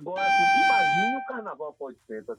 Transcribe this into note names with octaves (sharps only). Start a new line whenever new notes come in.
G5